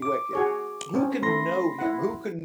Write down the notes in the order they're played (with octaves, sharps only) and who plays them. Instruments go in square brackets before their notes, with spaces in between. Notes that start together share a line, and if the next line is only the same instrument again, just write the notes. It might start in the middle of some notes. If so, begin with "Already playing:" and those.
[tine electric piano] D6
[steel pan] F#4 G#4 C#5
C4 C#4
[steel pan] A3 [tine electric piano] B5 C6 A#6
[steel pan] E4 F#5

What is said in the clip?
wicked. Who can know him? Who can